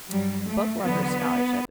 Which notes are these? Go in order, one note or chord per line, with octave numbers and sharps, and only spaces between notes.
G2 F#3 G3
A3
E2 D3 F#3 B3